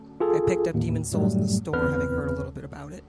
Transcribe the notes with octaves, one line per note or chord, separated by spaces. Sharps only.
F4 G#4 A4
D#2 A2
F#2 A2 F#3 G3 A3
G1 E2 C4 B4 F6